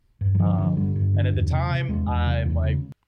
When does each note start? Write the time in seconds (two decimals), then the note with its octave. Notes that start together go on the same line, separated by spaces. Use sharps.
0.21 G2
0.35 F#3
0.39 D3 F3
0.58 D3 F3
0.76 G2 G3
0.96 G2
1.14 D3
1.33 E2
1.51 C3
1.71 C3
1.88 E2 G#3
2.08 E2
2.26 C3
2.46 E2
2.63 C#3